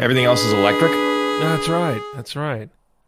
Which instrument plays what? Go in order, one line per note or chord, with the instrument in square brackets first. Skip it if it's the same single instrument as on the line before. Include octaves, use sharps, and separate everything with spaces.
[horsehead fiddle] D4 B4 [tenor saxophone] G#4